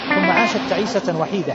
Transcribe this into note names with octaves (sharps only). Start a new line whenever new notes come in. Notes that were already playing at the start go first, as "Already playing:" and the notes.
D4
E4
F4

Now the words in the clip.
ثم عاشت تعيسة وحيدة.